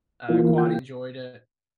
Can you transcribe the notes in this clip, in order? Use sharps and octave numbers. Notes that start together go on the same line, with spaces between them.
E3 A#3 F4
G5